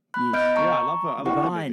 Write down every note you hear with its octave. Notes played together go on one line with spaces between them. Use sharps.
B5 F#6
B3 D#5 F6 G6 D7
A5 A#5 C#6
E4 G4 F#5 C#6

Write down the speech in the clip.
Yes. Yeah, I love her. I love that Levine.